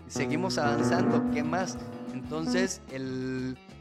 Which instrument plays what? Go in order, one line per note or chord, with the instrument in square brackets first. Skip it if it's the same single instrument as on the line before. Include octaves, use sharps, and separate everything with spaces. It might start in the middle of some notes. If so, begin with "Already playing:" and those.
[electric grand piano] B2
A#2
B2
D3
A#3
B3
B3